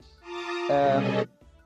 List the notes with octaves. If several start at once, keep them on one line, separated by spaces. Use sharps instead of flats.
F4 A5 A#5 D6 D#6
B2 G3 C#4 G#4 A4 D#5